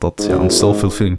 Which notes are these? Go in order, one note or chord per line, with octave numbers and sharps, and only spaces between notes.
G#2
F#2
F#2
E2
G#2